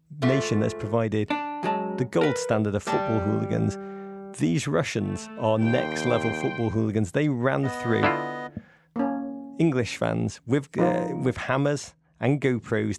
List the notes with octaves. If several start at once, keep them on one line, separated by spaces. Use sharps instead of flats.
G#2 A3 F4 E5
D4
F#2 F#3 G#3 A5
A#4 B4
G3 D5 A5
A3
D#2 G5 C6
B3 D#5
D3 E4 F4
A#3 C#4
F3 D#4 F4